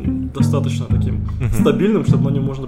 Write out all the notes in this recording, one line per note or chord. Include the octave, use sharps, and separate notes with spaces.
D#1 C4
G#2 D3 A#3
G#1 D#2 G#2
G3 A#3
B2 D#3 F3 A#3